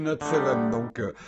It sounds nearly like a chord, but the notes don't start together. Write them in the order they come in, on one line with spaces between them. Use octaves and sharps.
D3 A3 D#4 G3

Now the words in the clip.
Note 7, donc euh,